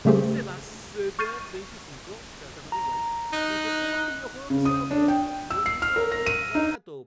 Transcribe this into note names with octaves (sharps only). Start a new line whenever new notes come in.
C#3 G3 A3 G4 G#4 C5
C#6 F6 G6 A6 C7 D#7
A#5
D#4 F#6
C#3
D#6
D4
G5
E6
C7
F6
A#4
A#6
D#7
D#4